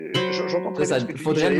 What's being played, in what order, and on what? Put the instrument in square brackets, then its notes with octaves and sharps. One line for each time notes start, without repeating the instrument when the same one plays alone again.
[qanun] F#3 C5 B5